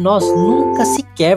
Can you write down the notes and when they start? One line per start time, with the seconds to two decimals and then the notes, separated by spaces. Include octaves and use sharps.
0.20 F4 A4 C5 A5
0.51 C4 G4 C5 A5
0.81 C4 G4 A5